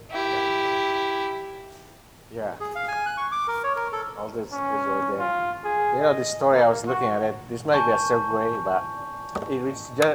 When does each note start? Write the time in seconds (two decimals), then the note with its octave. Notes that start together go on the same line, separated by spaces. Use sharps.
0.11 E4 G4
2.60 G#4
2.75 F5
2.88 G#5
3.06 F#6
3.17 C#6
3.32 D6
3.48 A#4
3.64 C#5
3.76 A#4
3.92 A4
4.53 C#4
5.20 F4
5.64 G#4
6.00 D#5
6.51 A#3
6.87 F#4
7.73 G#5 A5 C#6 G6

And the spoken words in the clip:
Yeah. Yeah. All this is ordained. You know, this story, I was looking at it, this might be a segue, but it, just,